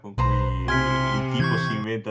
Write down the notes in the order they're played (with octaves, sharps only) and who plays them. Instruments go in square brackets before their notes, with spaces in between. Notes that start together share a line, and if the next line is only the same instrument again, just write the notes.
[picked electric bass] B1 [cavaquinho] B4 C5 A#5
[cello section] C3 [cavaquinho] G#5 [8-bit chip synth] C6 F6 B6
[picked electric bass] E3 [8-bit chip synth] C#6 G6 G#6